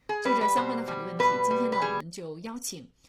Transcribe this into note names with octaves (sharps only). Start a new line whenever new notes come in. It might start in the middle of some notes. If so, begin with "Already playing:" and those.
G#4
G3 B4
B4
B2 C5
G3
B2 B4
G3
B4
G3 G#4